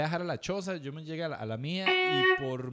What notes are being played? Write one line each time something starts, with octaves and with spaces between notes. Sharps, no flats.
F#4